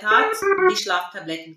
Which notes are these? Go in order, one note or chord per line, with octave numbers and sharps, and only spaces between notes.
A4
G4
F#4